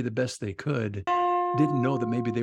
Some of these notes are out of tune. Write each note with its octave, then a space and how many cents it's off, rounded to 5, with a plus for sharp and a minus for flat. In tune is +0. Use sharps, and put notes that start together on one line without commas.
F4 +25